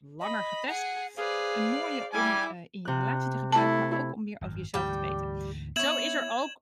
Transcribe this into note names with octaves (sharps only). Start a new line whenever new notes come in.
D#5 B5
G#4 F#5
G#4 B4 C5 D5 F5
G3 E4 G#5 D6
C3 F#6
A3 E4 A5
G#1 F#2
D2 G#2 E3 G3 G5
B3 E4 C#5 G#6 E7 F#7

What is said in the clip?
langer getest een mooie om uh, in je relatie te gebruiken, maar ook om meer over jezelf te weten. Zo is er ook